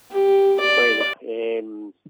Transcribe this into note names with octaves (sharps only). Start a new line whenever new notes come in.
G4
D5